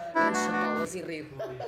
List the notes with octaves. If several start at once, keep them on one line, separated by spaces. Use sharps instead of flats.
B2 A3 D4 E4
F#4
F#4